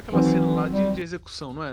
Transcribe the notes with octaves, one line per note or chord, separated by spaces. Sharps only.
D#3 E3 F#3 C4
G3